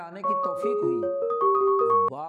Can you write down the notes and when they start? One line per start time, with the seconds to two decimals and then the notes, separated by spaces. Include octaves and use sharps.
0.24 C#5 C#6
0.43 C#5 D#6
0.63 G#4 D#6
0.82 F4
1.03 C#5
1.22 A#4
1.30 D#6
1.41 G4 C#6
1.55 D#6
1.61 G4
1.67 C#6
1.79 A#4 D#6
1.90 C#6